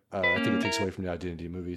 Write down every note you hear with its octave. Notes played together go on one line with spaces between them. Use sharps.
B4
A#3 C#4
E4 A#4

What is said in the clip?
Uh, I think it takes away from the identity of the movie.